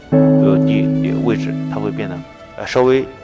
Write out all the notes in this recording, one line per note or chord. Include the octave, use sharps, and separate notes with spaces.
D#3 C4 A4 C#5